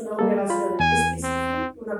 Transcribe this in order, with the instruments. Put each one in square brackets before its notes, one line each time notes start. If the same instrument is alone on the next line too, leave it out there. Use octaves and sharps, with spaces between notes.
[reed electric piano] G3 A#3 A4
F4 B5
[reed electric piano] E2 [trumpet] G#5
[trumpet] C4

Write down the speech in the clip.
una operación específica, una